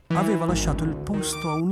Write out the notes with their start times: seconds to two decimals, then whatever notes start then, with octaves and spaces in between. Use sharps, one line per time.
0.10 E3
0.49 G#1
0.67 D2
1.14 D#3
1.33 D6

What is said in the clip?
aveva lasciato il posto a un